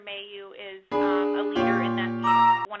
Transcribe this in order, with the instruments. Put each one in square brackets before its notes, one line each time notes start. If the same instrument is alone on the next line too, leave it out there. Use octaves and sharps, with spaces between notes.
[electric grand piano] D4 B5 [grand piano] G#4
[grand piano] A#2 [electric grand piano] F4 G4 C#5
[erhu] A#5 [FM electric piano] D6 E6